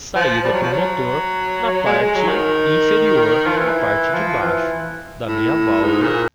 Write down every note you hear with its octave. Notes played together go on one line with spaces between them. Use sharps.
F3
G3
F#3
F3
F#3
G#3
G#3
F#3
D#3
F3
E3
F3
E3
A2
G#2
A#2